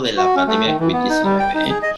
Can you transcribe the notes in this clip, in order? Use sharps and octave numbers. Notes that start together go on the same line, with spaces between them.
F#4
C#4
A3
D#3
E3
B3
D#4
G3
G5
D#4
G#4
D#5